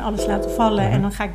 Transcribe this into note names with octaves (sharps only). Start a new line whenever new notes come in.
E4 F#4 G#4 B4 C5 E5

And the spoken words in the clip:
alles laten vallen Mhm. en dan ga ik